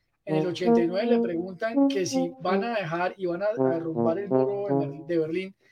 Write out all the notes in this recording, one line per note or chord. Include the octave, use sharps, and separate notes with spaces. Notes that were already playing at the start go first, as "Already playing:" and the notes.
D#3
A#3
A#3
C#4
C4
G3
C3
A#2
C3
C#3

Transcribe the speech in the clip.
en el 89 le preguntan que si van a dejar y van a, derrumbar el muro de Berlín,